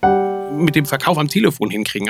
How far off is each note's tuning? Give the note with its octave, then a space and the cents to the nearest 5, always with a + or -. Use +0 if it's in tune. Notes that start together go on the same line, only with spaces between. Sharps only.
G3 -5 F#5 +0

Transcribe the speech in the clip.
mit dem Verkauf am Telefon hinkriegen.